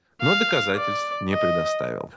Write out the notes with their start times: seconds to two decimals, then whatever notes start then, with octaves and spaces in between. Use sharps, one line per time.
0.21 F5
0.76 D5
1.30 D#5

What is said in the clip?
но доказательств не предоставил.